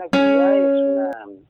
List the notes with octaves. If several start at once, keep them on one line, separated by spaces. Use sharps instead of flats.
C#4